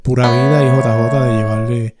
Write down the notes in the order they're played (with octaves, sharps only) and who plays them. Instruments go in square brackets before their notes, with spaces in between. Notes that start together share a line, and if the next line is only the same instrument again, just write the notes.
[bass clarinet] A3 [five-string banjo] B3 [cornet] C#5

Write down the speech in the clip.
Pura Vida y JJ de llevarle